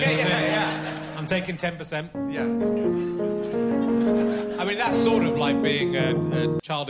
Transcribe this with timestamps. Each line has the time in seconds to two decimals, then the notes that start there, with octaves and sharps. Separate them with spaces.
0.05 D#3
0.40 D#4
2.15 C#4
2.37 A#3
2.61 G#3
2.84 F3
3.19 G#3
3.53 A#3
3.71 C#4
3.88 A#3
4.06 G#3
4.87 C#4
4.93 A#3
5.11 C#4
5.28 A#3
5.46 C#4
5.63 G#3
5.81 F3
5.98 D#3
6.07 F3
6.15 D#3
6.32 D#3
6.43 F3